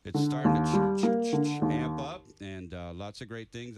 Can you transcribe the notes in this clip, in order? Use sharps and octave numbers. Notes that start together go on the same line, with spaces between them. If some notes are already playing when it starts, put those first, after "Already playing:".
D3
D#2
G3
A#3
D3
D#2